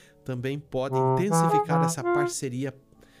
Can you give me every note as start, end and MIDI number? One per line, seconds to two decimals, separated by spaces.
0.84 1.18 48
1.28 1.46 52
1.50 1.60 68
1.66 1.87 52
1.99 2.26 65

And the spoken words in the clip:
também pode intensificar essa parceria